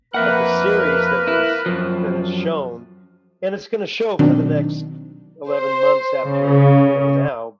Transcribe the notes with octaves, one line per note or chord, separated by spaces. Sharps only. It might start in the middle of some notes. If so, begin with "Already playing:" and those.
F2 A#3 A#4 B4 E5 F#5
E4
F#2 F3
B2 D#3 F#3 C4 D4 D#4
C5
C#3